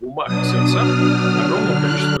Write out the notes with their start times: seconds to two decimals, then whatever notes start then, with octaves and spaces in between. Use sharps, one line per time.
0.25 B2 F#3 D4 D#6
0.78 F6
1.30 D3 F#3 D4 F6
1.83 F#6